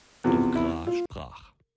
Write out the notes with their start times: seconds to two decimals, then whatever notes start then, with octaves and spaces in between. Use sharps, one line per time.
0.24 E2 C3 F3
0.55 E4
0.87 F4